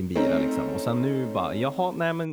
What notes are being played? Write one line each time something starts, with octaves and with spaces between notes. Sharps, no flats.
A3 C4 C#4 D#4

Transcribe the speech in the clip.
en bira liksom. Och sen nu bara, jaha, nej men...